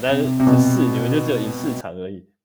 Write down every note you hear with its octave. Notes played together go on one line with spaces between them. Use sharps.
C3
C3
C3
B2
C3